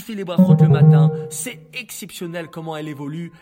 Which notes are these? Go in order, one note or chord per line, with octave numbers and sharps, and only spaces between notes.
F#3
D#3
D#3
C#3
D#3